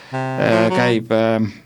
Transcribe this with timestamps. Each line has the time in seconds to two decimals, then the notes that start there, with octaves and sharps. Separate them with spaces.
0.13 C3
0.51 F3
0.70 F#3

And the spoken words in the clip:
äh, käib äh,